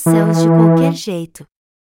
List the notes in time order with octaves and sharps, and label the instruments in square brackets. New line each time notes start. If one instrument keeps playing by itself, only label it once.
[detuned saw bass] E3